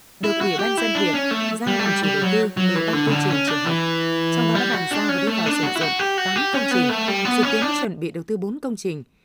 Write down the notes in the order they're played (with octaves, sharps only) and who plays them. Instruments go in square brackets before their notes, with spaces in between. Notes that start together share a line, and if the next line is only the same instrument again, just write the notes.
[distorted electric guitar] E4
F#4
G4
E4
D4
C#4
A3
G3
A3
G3
G3
F#3
F#3
E3
D3
C#3
D3
C#4
D4
E3
G3
F#4
D4
C#4
A3
D4
F#4
E4
F#4
G4
F#4
G4
C#4
B3
A3
G3
B3
C#4
D4